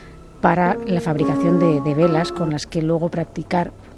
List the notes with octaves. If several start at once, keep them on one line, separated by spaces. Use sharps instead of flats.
A#3
G#3 C#4
F4 E6
F3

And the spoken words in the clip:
para la fabricación de, velas con las que luego practicar